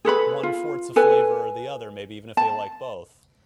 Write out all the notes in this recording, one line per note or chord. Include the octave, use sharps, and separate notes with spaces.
G#4 A4 B4 B5
F4
A4 B4 G#5
A5